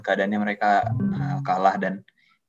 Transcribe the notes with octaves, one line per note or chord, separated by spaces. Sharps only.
A2
C3
G3
F3
C#3